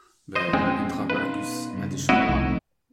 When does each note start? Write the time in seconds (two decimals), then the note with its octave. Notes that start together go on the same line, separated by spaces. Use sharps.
0.35 C5 D#5
0.53 F2 B2 G#3 C4 C#4
1.10 B2 D#4 F4 B4
1.73 G2 C#3
2.09 A3 C4 E4 F#4 D#5
2.28 C2 F3 A3 D#4